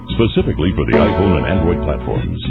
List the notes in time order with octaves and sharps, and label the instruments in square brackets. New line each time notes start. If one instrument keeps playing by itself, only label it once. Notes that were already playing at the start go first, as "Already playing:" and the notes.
[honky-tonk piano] F#3 A3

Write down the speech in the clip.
specifically for the iPhone and Android platforms.